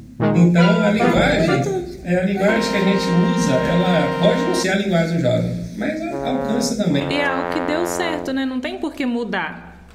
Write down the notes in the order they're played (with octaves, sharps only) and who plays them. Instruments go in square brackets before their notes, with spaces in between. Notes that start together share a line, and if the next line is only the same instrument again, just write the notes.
[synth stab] A#2 D#3 G#3
B4 B5 F6
A#3 B3
G1
D5 F5
[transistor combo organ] C4 A#4
[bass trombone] C#3
F2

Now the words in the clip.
Então a linguagem, YouTube. é a linguagem que a gente usa, ela pode não ser a linguagem do jovem, mas alcança também. E é algo que deu certo, né? Não tem por que mudar.